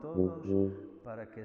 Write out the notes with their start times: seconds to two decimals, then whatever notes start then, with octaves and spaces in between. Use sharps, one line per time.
0.16 F#2
0.46 G2